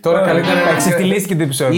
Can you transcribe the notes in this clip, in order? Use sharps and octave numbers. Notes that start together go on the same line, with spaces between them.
F#2 C#3 F3 B4
G3 C#4
F#4 C6
C4 D4 F5